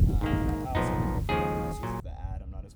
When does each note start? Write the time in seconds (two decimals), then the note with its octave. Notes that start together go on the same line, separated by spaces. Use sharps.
0.21 G#2 D#3 A#3
0.75 B1 A#2 F3 B3 D#4
1.29 D#2 C#3 F3 G#3 G#4
1.83 A#2 F#3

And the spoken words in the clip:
Um, and I, I also think like for purposes of the ad, I'm not as